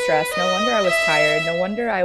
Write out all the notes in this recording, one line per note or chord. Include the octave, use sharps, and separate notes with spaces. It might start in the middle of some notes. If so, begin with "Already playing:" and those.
Already playing: B4
D#5
E5